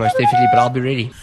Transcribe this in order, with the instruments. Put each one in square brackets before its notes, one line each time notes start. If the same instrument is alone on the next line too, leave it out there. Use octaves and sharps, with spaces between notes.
[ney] F#5
C5
G#5
F#5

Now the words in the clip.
most definitely, but I'll be ready.